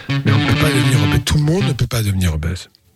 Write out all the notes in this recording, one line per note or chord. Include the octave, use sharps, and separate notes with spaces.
C#3
C#3
D3
C#3
D3
C#3
D3
C#3
D3
C3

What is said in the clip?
mais on ne peut pas devenir obèse. Tout le monde ne peut pas devenir obèse.